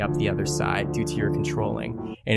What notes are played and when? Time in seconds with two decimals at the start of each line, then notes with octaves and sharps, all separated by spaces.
0.02 D2 D3 F3
0.40 D2 D3 F3
0.79 D2 D3 F3
1.18 D2 D3 F3
1.57 A#1 A2 F#3
1.97 A2 F#3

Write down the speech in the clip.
up the other side due to your controlling. And